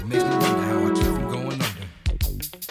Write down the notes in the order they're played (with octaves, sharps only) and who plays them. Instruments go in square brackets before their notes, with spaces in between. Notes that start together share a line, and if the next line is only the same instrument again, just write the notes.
[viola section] F#3 G#3 E4 [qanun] F#4